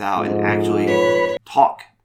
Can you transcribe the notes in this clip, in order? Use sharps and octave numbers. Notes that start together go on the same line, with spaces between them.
F2 G#2
B4 C#5 B5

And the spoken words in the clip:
out and actually talk.